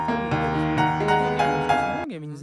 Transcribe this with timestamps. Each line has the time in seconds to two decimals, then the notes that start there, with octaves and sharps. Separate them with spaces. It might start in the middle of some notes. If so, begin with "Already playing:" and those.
Already playing: D#2 A#5
0.08 A#3
0.31 D#2
0.54 D#3
0.77 D#2 F#5 A#5
1.00 G#3
1.08 F#5 A#5
1.23 B3
1.39 F5 G#5
1.47 D3
1.69 F2 F5 G#5